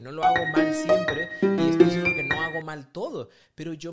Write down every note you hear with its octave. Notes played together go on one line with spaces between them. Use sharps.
F#5
A#6
D#4
D#5
A#6
G3
E3
F3
D7
A#6